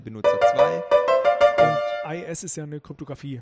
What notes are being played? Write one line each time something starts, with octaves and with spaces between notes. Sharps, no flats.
B4 D5
D5 F5
B4 D5
B4 D5
C5 E5
D5 F5
D5 F5
D5 F5